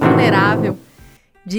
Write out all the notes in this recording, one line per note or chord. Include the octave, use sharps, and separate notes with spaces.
A2 C3 D#3 E3 C4 F#4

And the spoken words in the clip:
vulnerável de